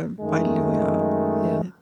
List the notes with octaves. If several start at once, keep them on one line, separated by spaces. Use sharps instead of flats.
F#2 D#3 G#3 A3
A3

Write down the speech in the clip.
palju ja jah,